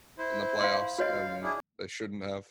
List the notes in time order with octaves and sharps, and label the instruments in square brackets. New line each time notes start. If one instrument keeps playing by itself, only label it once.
[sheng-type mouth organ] E4 C5
[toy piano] F5 C6
[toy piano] F#4 C#5 D#5 [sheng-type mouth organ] F5
[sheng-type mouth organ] D4 E4 G#4